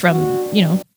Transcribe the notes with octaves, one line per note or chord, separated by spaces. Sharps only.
B2 G3 D4 F#4